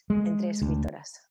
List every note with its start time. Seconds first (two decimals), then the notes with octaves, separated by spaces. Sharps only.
0.10 G#3
0.62 D2